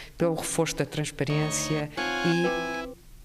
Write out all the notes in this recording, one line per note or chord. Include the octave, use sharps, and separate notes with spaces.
C#4
D2 D#4 C#5
C4 D#4 F4 C#5 F#5 G#5
E4 B4 G5 D6